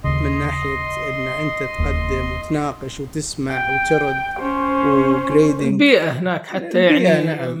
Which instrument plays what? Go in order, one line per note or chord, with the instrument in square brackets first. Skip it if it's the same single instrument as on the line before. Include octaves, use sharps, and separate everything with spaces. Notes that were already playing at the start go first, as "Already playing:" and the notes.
[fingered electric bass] D#2 C#3 [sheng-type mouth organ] D#5 C6
[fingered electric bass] E1 D#2
[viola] G5
C#4 C5